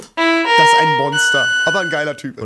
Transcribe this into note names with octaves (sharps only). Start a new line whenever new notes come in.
E4
A#4
F#6